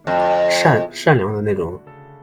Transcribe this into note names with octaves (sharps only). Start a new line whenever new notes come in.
F2